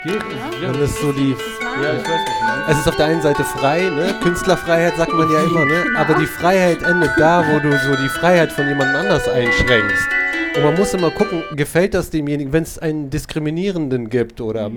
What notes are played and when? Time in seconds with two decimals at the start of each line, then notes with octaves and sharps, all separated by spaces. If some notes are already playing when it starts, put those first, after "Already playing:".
Already playing: F#4 C#7
0.08 A3
0.30 A3
0.52 A3
0.74 A3
0.96 A3
1.17 A3
1.39 A3
1.60 F#5 C#7
1.83 G4
2.05 A5
2.26 A5
2.42 F#6
2.48 C#5 G6
2.70 C#5
2.92 G4
3.14 A5
3.35 F#4 C#6
3.58 A4
3.79 F#4
4.01 E5
4.23 F#4 C#6
4.45 G5
4.66 F#4
4.88 A4
5.10 D5 D6
5.32 D5
5.53 D5 B6
5.67 A6
5.75 D5 G6
5.87 F#6
5.97 F#4 E6
6.19 D4
6.40 D5
6.62 D5
6.84 A5 F#6
7.06 E5
7.14 G6
7.27 A5
7.43 A6
7.49 E4
7.71 E5 F#6
7.93 E5
8.15 E4
8.37 E4
8.58 F#4 A6
8.81 F#5
9.02 B4
9.24 B4
9.45 C#4 B6
9.67 C#4 A6
9.89 C#4 A6
10.11 F#4 B6
10.33 E4
10.54 B3
10.76 G4
10.98 G4
11.19 D5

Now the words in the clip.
Geht, ne? es, wir, Wenn es so die das ja, ich weiß, was du meinst. Es ist auf der einen Seite frei, ne? Künstlerfreiheit sagt man ja immer, ne? Genau. Aber die Freiheit endet da, wo du so die Freiheit von jemand anders einschränkst. Und man muss immer gucken, gefällt das demjenigen, wenn es einen Diskriminierenden gibt oder Mhm.